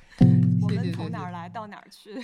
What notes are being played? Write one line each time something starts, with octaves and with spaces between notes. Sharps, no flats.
A2 C3 F3 B3